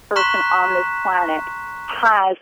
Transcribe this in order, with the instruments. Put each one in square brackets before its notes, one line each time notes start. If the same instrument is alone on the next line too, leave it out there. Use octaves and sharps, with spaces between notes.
[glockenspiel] A#5 C6 C#6 F#6 B6 E7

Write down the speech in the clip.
person on this planet has